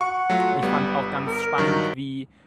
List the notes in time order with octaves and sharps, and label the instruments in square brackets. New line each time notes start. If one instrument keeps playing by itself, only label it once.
[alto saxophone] F#5 [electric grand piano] C#6
[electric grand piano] F#3 A3 F4
[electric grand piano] G1 G3 [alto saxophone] B3
[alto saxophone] A#4
[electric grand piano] G2 D#3 F#3